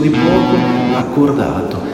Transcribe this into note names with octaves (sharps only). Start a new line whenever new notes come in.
B2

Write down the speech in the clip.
di poco l'ha accordato.